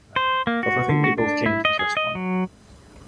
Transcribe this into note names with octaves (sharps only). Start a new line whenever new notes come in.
C5
A#3
F#4
D3
F#4
D4
E4
D#5
G#4
D#5
F#3